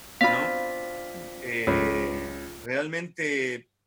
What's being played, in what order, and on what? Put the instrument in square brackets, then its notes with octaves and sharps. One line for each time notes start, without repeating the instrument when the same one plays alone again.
[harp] C4 D4 F4 [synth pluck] F5 B5 [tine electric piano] B6
[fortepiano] C#2